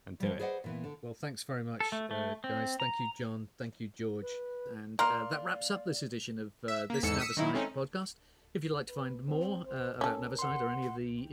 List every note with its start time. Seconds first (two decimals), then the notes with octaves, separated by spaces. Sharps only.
0.20 F3 G3
0.39 G#4 B4 C5 D5 D#5 F#5
0.64 A#2 E3 B3
0.84 D3
1.80 A4
1.92 A3
2.11 A3
2.44 C4
2.80 A#5
4.22 B4
4.99 A#3 D5 C6 F6
6.68 E5
6.90 A#3 B6
7.03 E2 G#2 A4 E6 C#7
7.18 D#6 E6 B6 C#7
7.37 D#3 F#3 D#4 E4
7.53 G#3 A3 C4 C#4 D#4
8.89 B4
9.28 C4
9.66 C5
10.01 C#4 A4 A#4
10.39 F#5 C6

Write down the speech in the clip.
and do it. Well, thanks very much, uh, guys. Thank you, John. Thank you, George. And uh, that wraps up this edition of uh, this Navisite podcast. If you'd like to find more uh, about Navisite or any of the